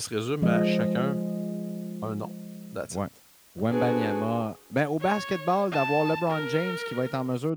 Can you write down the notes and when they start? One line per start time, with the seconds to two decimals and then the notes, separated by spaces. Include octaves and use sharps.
0.42 F3 G#3 D#5
3.70 B3 C4 D4 F#4 G#4 A4 B4
5.00 C#5
5.72 A5
6.30 A#4